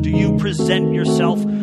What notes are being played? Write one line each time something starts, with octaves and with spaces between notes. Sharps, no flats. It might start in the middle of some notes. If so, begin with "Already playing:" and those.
Already playing: E2 C#3 E3 G#3 D#4
C#3 E3 G#3 D#4
D#3
A3 C4 F#4 A4
D#3
A3 C4 F#4 A4
G#3